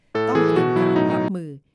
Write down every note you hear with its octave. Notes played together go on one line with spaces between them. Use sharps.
A2 A4
E3 G#4
B2 F#4
F#3 E4
A2 D#4
D#4